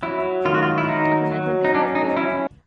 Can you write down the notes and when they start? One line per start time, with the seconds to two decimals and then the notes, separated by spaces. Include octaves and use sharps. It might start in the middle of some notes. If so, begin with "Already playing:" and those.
0.03 F#3 E4
0.45 D#3 F4
0.54 F#4
0.63 F4
0.78 E4
0.89 F#3 D#4
1.32 F#3
1.65 D#4
1.74 C#4 D4
1.95 D#4
2.17 C#4 E4